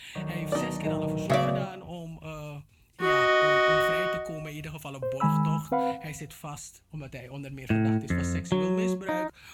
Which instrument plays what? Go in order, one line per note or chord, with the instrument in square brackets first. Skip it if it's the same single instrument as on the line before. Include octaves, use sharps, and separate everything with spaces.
[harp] D2 D#3 F#3
[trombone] B2 [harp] A3 [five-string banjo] D#4 D5
[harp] B1 A2 [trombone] D#3
[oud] C#3 D5 [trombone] B3 [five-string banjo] F#4 E5
[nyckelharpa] F#4 D#5
[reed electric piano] C5
D#3 G#3 G#5 B5 E6
C4 B4 F5 F#5 B5
[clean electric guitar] A2
F2
F#3
D#4